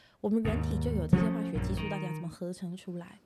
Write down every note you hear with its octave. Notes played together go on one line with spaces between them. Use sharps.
D#2 G#2
F3 F#3 A3 C#4
A#1 F#2
D#3